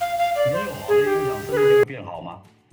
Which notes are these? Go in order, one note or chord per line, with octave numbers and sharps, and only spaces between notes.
F5
F5
D5
C5
G#4
G4
B4
G#4